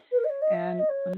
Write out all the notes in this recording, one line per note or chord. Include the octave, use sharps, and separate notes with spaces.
B4
A#4
D#5
C#5
D#5
E5
D#5
C#5